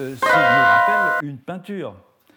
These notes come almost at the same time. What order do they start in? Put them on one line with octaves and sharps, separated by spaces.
C5 D#5 B4 F5